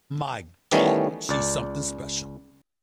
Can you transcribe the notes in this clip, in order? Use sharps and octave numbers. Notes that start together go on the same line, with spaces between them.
D#3 E3 G3 A3 B3 C#4
C#2 D5